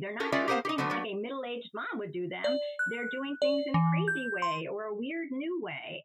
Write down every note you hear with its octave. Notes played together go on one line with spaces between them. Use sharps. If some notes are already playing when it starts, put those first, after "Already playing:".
C#4 A4 A#4
G#3 C#4 F4 A#4 D5 E5
G4 G#4 A#4 C5 F5 F#5
D#4 G4
D3 F#3 A3 B3
F#3 A3
D5
F#6
D5
E3
G6
C6